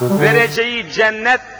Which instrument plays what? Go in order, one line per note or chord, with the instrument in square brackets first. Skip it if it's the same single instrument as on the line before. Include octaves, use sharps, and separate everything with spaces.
[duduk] B2
G3
D3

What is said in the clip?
vereceği cennet